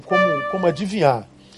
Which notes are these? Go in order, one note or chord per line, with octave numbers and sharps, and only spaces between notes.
D5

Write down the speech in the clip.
como, como adivinhar.